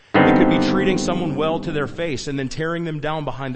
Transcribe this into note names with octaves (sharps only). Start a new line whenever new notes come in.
G2 D3 D#3 B3 C4 D#4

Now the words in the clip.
It could be treating someone well to their face and then tearing them down behind